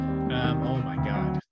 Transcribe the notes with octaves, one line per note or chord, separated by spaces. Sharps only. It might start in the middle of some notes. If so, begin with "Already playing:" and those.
Already playing: D#2 D#3 C4
G3
D#3
D#3
C4
C4
D2
F#3